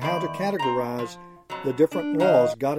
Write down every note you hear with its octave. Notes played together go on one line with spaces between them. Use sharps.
E2 D#3 D5
C4 A#5
F3
F2 F#3
D4
D#3 F#4 D#5 F5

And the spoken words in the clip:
how to categorize the different laws God